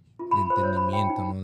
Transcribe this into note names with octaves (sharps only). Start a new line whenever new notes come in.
F4
B5
C5
C#5
B5
G5
D#4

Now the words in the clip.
de entendimiento, ¿no?